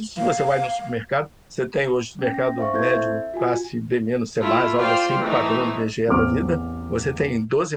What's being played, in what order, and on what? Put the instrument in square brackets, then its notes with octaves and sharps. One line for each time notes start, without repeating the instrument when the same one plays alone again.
[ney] F5
[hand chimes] C#4 G5
A#6
C5 E5 F5 C#6
C4 E4 A4 C5 G6 G#6
E5
F4 F#4 G#5
[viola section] A3 E4 F4 A4
F4 C5 D5 F5 G5
E3 A3 C4 D#4
[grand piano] A1 E2 C4 D6 F6 D7